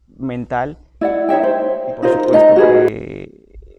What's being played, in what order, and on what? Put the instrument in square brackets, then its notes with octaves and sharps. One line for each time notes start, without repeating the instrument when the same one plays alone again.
[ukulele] E4 D5 F#5
D#4 C#5 E5 G5
C5
D#4 F4 A#4 C5
D#4 D#5 A#5
F#4 G#4 B4